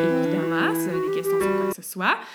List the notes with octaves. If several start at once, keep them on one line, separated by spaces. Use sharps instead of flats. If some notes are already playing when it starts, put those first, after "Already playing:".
Already playing: E3
C4
D4
F#4
E4
F#4
G4
G4
G3 F#4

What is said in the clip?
Et évidemment, si vous avez des questions sur quoi que ce soit,